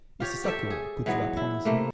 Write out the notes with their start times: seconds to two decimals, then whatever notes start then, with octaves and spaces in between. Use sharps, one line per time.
0.20 F4 G4 C#5
0.44 G4 A4 E5
0.70 G#4
1.06 G#2 E3 F#3 B3
1.37 E4
1.65 C3 A3 A#3